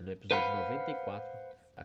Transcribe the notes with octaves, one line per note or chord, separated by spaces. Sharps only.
B4 C5 F5 F#5 A#5 B5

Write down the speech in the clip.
no episódio 94, a